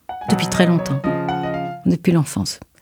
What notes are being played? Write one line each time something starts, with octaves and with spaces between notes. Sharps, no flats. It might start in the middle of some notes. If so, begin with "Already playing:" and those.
F#5
G#5
B2 F#3 F#5
D#5
C#5
C#3 F3 D#5
F#5
D#5
F5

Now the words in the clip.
depuis très longtemps, depuis l'enfance.